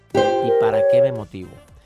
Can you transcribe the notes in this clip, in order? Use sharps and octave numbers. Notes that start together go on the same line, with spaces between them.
F4 G4 C5
A#4
C#5